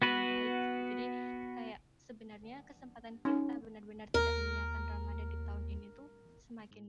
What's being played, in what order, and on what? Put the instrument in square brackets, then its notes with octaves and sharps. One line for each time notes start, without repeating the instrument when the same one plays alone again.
[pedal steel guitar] B3 F#4 B4
[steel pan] C#4 [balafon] D#4
[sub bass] D#2 [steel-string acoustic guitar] A#4